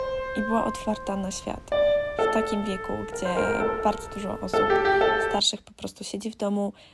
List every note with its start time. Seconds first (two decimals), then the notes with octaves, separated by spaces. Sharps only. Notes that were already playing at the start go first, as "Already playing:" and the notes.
Already playing: C5
1.72 D5
2.19 A4
3.12 A#4
3.25 C5
3.37 A#4
3.48 A#4
3.60 A4
4.54 A4
4.70 G4
4.85 G4
5.01 A4